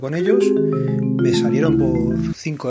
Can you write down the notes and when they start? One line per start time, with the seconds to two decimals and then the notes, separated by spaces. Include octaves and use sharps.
0.20 F#4
0.26 G#3 G4
0.41 C4 G#4
0.57 D#3 G#4
0.73 C3
0.88 G#3
1.03 C4
1.19 E3 F4
1.34 A3
1.49 C#3
1.65 D2 E4
1.80 E3
1.96 A3
2.11 E3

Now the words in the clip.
con ellos. Me salieron por 5